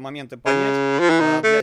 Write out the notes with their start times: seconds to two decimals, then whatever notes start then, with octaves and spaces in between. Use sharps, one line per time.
0.46 C#3
1.00 F3
1.10 E3
1.20 D#3
1.44 A3